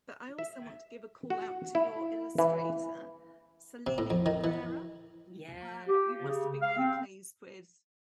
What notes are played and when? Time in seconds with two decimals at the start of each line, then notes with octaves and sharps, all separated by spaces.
0.39 E5
1.30 F#4
1.75 E4
2.38 E3
3.87 C3
3.98 A2
4.10 F2
4.26 D#3
4.44 E3
5.87 G4
6.23 C#3
6.61 F5
6.77 C4